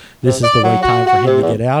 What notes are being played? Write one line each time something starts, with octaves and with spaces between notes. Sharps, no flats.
C3
D5
F#3
F#4
F#4
C3
E2